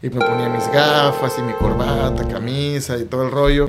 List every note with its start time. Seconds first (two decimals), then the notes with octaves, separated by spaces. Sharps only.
0.21 E1 A4 A#4 C5 G5
1.61 D1 C2 A#2